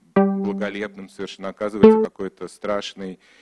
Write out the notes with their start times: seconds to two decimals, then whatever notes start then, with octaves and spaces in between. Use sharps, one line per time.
0.16 G3 G4
1.83 A3 A4